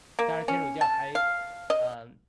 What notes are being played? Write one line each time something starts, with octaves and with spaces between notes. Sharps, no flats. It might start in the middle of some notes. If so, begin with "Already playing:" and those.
A#3
C#4
A5
F5
D#5